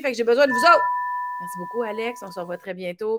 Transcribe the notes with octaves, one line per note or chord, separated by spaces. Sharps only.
B5 A6